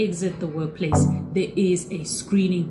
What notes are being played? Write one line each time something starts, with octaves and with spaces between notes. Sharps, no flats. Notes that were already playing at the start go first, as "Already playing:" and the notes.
F#2 D3 B3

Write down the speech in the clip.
exit the workplace, there is a screening